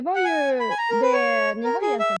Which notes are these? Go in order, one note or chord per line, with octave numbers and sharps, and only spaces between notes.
F#5
G#5
B5
G#5
A#5
A#4
B4
C#5
A#4
G#4
E5